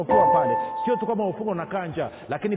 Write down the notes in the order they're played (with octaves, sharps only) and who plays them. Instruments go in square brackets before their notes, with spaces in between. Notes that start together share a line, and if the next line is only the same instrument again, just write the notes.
[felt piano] C5 A5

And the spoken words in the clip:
ukiwa pale sio tu kwamba ufunga unakaa njaa lakini